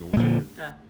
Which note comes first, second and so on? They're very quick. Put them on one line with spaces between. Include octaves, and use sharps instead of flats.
G#3 A#2 F3 D3